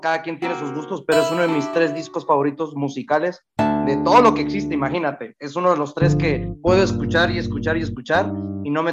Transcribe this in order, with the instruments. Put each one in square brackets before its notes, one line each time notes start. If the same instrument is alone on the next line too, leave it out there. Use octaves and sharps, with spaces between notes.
[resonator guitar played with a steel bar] A#3 C4 F#4
[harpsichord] E4 [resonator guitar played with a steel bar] E5
[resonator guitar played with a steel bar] D4 F#4 G4
F#4
[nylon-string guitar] D2 D4 E5 A5
[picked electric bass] G#1 F3 [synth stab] D3
[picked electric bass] F#1 G2 A#2
[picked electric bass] G2 [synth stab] D#4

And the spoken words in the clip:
Cada quien tiene sus gustos, pero es uno de mis tres discos favoritos musicales de todo lo que existe, imagínate. Es uno de los tres que puedo escuchar y escuchar y escuchar y no me